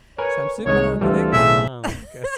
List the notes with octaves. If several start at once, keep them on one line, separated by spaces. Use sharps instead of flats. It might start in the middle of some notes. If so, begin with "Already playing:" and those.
A#4 B4 C#5 G#5
C2 D#3 G#3 C#5
D2 E3 G3 C4 F4 A4
B1 A2 G#4 E5